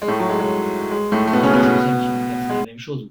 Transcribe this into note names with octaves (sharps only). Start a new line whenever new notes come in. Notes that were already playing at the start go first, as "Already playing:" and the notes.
G#3
A2 A3
F#3
G#3
G#3
G#3
A2 A3
A3
B2 B3
C#3 C#4
B2 B3
B2 B3
G#3